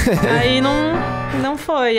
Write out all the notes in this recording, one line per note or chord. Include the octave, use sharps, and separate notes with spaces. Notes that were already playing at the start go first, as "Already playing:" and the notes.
A#1 D5
C5
B1 E2 D5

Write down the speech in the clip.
aí não, não foi.